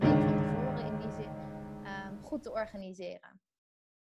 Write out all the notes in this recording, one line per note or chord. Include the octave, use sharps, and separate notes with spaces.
G1 C#2 G#2 D#3 D4